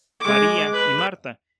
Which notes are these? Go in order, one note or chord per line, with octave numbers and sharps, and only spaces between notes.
G#3 D6
B4